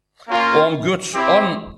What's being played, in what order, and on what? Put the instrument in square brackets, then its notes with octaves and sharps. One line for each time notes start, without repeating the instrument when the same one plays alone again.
[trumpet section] A#3 C#4 F4
C4 E4 G4